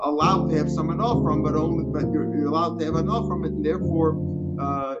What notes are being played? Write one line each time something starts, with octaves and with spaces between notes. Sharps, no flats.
D2 D3 F3 A3 C4
D2 C3 D#3 G#3 C#4
A2 F3 A#3
D2 D3 G3
F#1 F2 D3 F3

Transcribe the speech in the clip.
allowed to have some enough from, but only but you're, you're, allowed to have enough from it, and therefore uh,